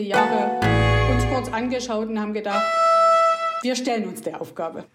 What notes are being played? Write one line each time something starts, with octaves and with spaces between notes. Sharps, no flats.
A#3 F#4 A4 B4 F#5 A5
A1 A2 B3 E4 G#4 D5 C#6
E5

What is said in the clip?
Jahre, uns kurz angeschaut und haben gedacht, wir stellen uns der Aufgabe.